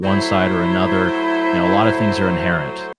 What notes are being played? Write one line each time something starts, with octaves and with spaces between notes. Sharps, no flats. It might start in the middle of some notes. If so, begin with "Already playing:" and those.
F#3 A3 E4 C5